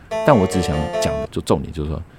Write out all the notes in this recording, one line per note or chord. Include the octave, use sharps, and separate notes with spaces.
A3
F#2
D3
F3
A3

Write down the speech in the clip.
但我只想讲的，就重点就是说，